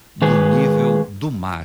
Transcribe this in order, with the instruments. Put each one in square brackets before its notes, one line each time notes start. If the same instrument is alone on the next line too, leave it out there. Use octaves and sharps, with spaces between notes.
[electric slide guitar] D#3 G#3 G#4 B4